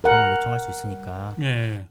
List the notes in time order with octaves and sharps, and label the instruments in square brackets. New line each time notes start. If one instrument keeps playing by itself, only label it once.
[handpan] A#4 F#5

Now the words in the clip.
도움을 요청할 수 있으니까 예.